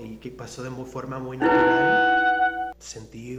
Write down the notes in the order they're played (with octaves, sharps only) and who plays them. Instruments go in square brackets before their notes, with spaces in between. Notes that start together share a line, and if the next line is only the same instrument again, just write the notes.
[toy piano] D#4 E4 B4 [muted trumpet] F#5